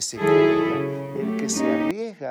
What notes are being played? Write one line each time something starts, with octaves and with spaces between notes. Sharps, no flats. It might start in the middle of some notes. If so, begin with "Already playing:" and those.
D#3 F#3 E4 G#4 A4
C#3
F#3 A3 G4
A#3 C#4 D#4 G4